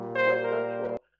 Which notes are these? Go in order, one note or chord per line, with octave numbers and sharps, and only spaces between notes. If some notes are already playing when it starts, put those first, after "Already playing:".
Already playing: A#2 G3
C5
A#4